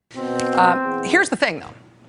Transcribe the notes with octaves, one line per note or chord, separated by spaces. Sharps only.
B2 C4
E2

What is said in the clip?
Uh, here's the thing, though.